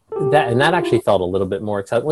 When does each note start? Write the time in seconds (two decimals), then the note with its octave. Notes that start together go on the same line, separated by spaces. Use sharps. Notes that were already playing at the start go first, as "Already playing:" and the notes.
0.12 A4
0.16 G4
0.60 F4
0.83 E4